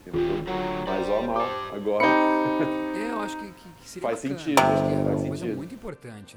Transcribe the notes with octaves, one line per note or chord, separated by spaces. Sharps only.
D1 D#3 C#4 F4 G4 G#4
D3 F#3 F#4 A#4 A#5
G4 C5 D5 A#5
G4 A5 D6
C4 D#4 G4 B5 G6 C#7
G1 C3